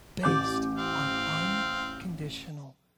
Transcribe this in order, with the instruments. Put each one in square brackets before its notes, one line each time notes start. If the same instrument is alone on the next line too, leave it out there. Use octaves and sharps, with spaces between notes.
[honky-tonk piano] A1 D6 G6 [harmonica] D5
[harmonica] C4 F5